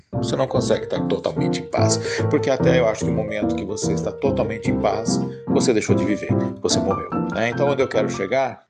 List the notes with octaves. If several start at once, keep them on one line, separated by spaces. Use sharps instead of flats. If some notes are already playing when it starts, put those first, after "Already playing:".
C2 A#2 A3 D5
C5
C2 A#2 A3 A#4
A4
A#4
F2 D3 F3 C4 A4
F2 D3 F3 C4 A#4
A2 E3 A3 E5
A#4
A#4
A2 E3 A3 A#4
A4
E2 C3 E3 A#4
E2 C3 E3 A#4
C5
D5
E2 E3 A#3 E4 D5
A4
E2 E3 A#3 E4 A#4
A#4
D2 C3 G3 C4 E4 C5
A#4
D2 C3 G3 C4 E4 A#4
A4
A#4
F2 C3 G3 A#3 E4
F2 C3 G3 A#3 E4
A#2 G3 C4 E4 C5
D5
A#2 G3 C4 E4
F2 E3 A#3 D4 E5
D6
F2 E3 A#3 D4 E6
F6
C3 F3 A3 C4 G6
F6
E6
C3 F3 A3 C4 E6
D6